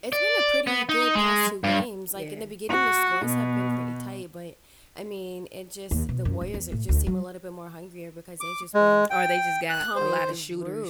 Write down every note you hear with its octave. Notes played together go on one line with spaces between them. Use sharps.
D5
B3
D#4
G#3
G2
F#4
B2
D#2
B2
F#2
D1
E2
A2
D2
F#3
D6
G#3
G5
F#6
C5